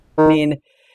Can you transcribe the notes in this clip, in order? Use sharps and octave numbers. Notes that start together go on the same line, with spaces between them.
D#3